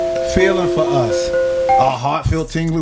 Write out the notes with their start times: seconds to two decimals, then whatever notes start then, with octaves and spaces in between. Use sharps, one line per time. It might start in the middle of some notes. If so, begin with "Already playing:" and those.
Already playing: F4 C5 E5
0.15 C5
0.40 F4
0.63 F4
0.87 F4
1.10 C5
1.33 C5
1.57 C5
1.69 G5